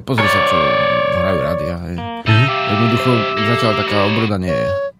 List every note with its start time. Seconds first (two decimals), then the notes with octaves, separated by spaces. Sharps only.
0.19 C#5 D5
1.98 A#3
2.27 C#3 D#4 E5 A5 G6
2.48 G2 C3 G4 F5 G5 D6
3.00 C5 D#5
3.38 A#3 A4
3.88 D#4 E4 F#4 C#5
4.47 C#5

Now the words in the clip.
Pozri sa, čo hrajú rádia. Mm-hmm. Jednoducho zatiaľ taká obroda nie je.